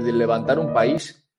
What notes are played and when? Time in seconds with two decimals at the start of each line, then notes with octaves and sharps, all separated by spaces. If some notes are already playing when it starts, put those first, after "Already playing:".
Already playing: D#3 B4
0.14 A#3
0.45 A#3 D5
0.68 D#5
0.78 D#3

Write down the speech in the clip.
de levantar un país